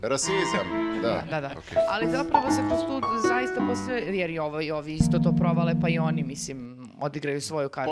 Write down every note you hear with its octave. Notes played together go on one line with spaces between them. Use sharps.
E3 G4 A#5 C6
A3 E4
E5
E3
A5
G#2
E4
C#6
F#4
G2
D#3 F3 A#3